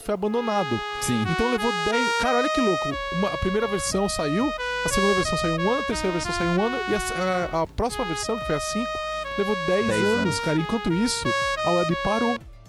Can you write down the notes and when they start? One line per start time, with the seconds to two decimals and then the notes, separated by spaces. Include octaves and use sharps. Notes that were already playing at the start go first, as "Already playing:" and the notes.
0.25 G#4
1.25 F#4
1.58 G#4
1.92 A#4
2.25 D#5
2.92 C#5
3.58 C#5
3.92 D#5
4.58 B4
4.91 C#5
5.25 D#5
5.58 C#5
5.92 D#4
6.25 F4
6.58 F#4
7.91 G#4
8.24 D#5
9.25 C#5
9.91 B4
10.25 A#4
10.58 G#4
10.90 A#4
11.25 C#5
11.57 D#5
11.90 C#5